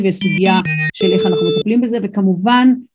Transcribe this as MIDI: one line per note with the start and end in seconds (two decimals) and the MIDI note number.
0.21 0.38 55
0.46 0.60 57
0.65 0.89 51
1.01 1.61 69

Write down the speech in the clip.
ויש סוגיה של איך אנחנו מטפלים בזה, וכמובן